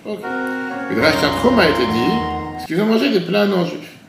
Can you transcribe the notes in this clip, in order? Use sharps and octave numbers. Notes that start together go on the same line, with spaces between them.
C4 F#4 A#4
A#3 C#4 C#5
C2 F#2 A#2 A#5 C6
F2 D#3 E3 A3 F#5
E2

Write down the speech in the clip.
Ok. Midrash Tantroum a été dit parce qu'ils ont mangé des plats non juifs.